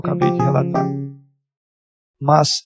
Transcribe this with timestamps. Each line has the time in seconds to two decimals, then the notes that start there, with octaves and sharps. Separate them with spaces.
0.04 F3
0.21 F3 G4
0.39 C#3 G#4
0.57 F3
0.74 C#3 G4